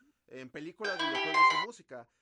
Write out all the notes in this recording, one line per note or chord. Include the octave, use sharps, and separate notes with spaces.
G5
E4
G4
C6
B5